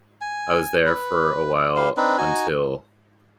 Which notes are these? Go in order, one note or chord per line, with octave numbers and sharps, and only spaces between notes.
G#5
B4
E4 G4 F5
C4 D4 D#4 B4
D#4 F#4 G#5